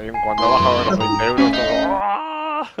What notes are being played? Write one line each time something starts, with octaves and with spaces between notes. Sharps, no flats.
G#5 C7
D3 A3 E4 B4 C6
F#2
G#2 G5 A#5 D#6
F2 A3 C#4 F5 G#5 B6
D#4